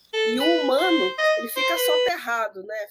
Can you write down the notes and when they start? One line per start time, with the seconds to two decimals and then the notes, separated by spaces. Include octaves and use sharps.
0.13 A4
0.40 B4
0.79 C5
1.18 D#5
1.56 C5
1.77 B4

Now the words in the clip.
e o humano, ele fica soterrado, né?